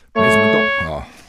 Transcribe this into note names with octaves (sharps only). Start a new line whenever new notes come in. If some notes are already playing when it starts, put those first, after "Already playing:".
A3 C#5